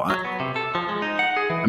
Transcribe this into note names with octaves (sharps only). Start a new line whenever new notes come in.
F#3
B3
C3
A4
F3
G#3
D#4
F#5
G#4
E3